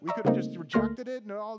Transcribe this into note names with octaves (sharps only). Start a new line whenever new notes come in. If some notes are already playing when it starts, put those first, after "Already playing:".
D5 E5 A#5 C#6
C#3 G3 A3 A#3 C4 D#4
D2 A3 A#3 C6 F6 A#6